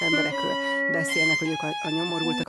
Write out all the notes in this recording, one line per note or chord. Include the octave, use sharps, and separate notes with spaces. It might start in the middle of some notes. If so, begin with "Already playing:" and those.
Already playing: C6
D4
C#4 B5
C6
G#5
A5
B3